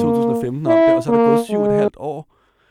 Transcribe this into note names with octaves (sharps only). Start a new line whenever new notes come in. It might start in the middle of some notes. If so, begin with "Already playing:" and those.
Already playing: A#3
E4
A#3
G#3